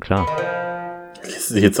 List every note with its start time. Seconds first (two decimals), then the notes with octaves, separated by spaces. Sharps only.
0.17 B3
0.27 D#3
0.38 F3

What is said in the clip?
klar. Jetzt